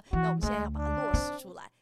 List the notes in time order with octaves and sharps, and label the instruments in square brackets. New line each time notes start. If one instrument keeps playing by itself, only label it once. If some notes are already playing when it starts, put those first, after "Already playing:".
[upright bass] E3 [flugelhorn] F#4
[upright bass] D2 [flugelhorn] G#3
[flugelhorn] D4
[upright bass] C4